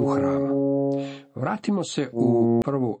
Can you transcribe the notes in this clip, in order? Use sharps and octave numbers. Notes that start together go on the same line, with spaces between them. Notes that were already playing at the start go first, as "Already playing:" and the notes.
Already playing: C#3
C#3
A#2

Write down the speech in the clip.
u hramu. Vratimo se u prvu